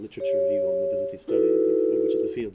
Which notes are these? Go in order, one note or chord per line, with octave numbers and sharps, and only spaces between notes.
G4 C#5
D#4 E4 F#4 A4 B4